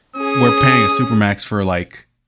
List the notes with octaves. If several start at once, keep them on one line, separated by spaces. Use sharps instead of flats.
C#4 G#4 D#6